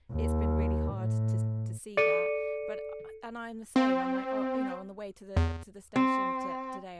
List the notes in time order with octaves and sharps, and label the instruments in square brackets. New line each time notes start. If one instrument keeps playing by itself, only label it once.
[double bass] D#2
A2
[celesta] A4 C#7 D#7 [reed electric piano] D5
[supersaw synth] C4
[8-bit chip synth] E2
[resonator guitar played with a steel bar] C4